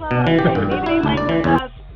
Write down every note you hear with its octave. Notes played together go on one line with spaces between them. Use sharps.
B2
E3
G4
G2
F#4
E4
D2
D5
E3
E2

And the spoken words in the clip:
what I was saying. Maybe they might just uh,